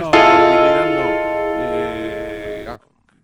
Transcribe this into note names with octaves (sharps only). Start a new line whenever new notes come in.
E4 F4 G#4 A4 D#5 F5